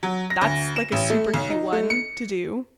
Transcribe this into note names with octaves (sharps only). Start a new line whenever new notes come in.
F#3
A#6
D2
E7
A1
A3
B1
D#4
A3
C#7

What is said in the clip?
That's like a super cute one to do.